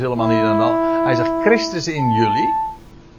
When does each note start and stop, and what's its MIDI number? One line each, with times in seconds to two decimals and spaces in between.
0.18 1.87 64
1.98 2.74 81